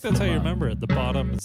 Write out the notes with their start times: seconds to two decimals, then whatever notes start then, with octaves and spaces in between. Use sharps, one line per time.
0.10 C#2 B2 F#3 A3
0.90 C#2 C#3 F#3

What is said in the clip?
that's, the how you remember it. The bottom is